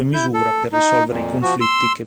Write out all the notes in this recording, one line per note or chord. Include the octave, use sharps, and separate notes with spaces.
E4 G6
A4
D#4
F2 A#2
F3 F#4
C6 E6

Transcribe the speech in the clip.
e misura per risolvere i conflitti che